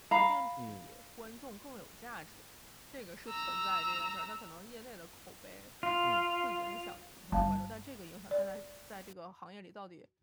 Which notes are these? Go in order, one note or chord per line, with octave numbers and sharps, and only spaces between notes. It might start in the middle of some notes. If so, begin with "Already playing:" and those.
F5 A#5 B5
A#5 E6
F4
G1 F5 A5
D5